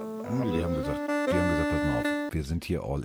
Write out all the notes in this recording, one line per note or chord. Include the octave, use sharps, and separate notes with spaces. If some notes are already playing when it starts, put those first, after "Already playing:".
Already playing: A3
B3
C4
D4
D4
C4
D4
D4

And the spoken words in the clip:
Haben nee, die haben gesagt, die haben gesagt, pass mal auf, wir sind hier all